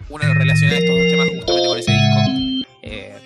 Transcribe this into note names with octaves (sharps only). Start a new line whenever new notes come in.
A2 D#3
F3 A#4
F4 A4 C5 D#5 F5
A2 C#3 G#3 E5 F#5
C4